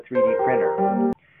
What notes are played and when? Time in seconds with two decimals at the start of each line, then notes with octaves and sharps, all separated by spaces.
0.15 C5
0.27 A#4
0.39 G4
0.51 A#4
0.78 G3
0.86 A#3